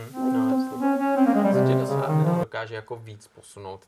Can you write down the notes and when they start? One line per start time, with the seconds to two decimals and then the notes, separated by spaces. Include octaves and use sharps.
0.09 C4
0.81 C#4
0.99 C#4
1.17 C4
1.26 A#3
1.34 G#3
1.44 G3
1.53 C3
1.89 C#3
2.07 D#3
2.25 F3